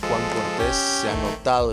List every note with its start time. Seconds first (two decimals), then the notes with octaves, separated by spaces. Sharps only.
0.03 F3 G#3 A4
0.59 C#4 G4 G5
1.07 D#3 A3